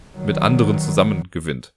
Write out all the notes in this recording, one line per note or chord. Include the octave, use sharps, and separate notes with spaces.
D#3 F#3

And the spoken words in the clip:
mit anderen zusammen gewinnt.